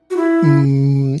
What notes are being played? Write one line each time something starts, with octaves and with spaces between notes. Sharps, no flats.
F#4
E4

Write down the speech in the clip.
mmm,